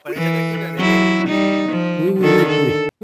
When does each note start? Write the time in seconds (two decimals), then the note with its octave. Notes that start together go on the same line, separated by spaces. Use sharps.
0.17 E3
0.77 F#3 E4
1.28 G3 D#4
1.69 F3
2.19 D3 D#3 A4
2.49 A4